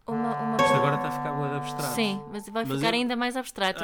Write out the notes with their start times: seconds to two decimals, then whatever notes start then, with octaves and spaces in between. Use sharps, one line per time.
0.11 D3
0.59 B3 C#5 A5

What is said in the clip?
uma, uma Isto agora está a ficar boa de abstrato. Sim, mas vai Mas ficar eu- ainda mais abstrato.